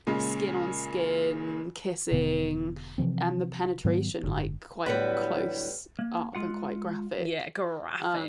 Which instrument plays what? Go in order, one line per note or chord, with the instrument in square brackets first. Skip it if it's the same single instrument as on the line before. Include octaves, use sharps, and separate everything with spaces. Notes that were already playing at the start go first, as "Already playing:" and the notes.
[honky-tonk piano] A#2 C#3 G#3
[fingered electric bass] E1 B2 D3 B3
C3 E3 F3 C4
G#2 D#3 F#3 B3
F#1 G#2 D3
[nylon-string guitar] A2 D3 F#3 [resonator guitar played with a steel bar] G3 B3 B4
[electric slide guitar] A#3
G#3 F4 F#5